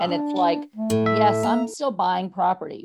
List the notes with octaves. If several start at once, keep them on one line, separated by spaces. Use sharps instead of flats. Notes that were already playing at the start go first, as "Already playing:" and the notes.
D4
A3
A2
E5
A#3 A#5